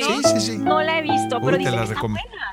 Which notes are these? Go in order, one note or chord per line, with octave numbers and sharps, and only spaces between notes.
A2 E5
F#3 F#5
A2 G5
F#3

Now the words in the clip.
¿no? sí, sí, sí. No la he visto, Uy, pero te, la que está recom- buena.